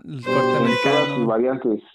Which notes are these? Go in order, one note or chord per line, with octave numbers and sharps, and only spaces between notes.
B2 G3 B3 D4 G4 C5
B4